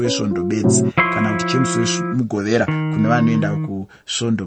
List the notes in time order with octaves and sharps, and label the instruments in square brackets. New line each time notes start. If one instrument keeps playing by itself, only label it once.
[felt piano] C#4 B4
F4
A2 C3 F#3
[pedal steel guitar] F3 E4 C#5 C6
[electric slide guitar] D#3